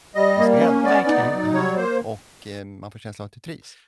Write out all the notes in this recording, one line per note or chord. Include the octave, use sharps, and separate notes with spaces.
G3 D#5
A#3
C#4
B3 D5
D#4
F#3
G3 C#5
A#3 C5